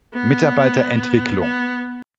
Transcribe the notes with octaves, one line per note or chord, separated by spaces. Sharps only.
B3
B3